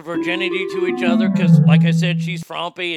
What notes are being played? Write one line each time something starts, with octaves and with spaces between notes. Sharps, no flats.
E4
F4
G4
F4
B3
A3
G3
F3
E3
D3
E3